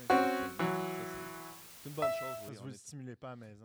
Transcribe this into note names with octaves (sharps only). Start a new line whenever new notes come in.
C4 C#4 F#4
E3 F#3
E5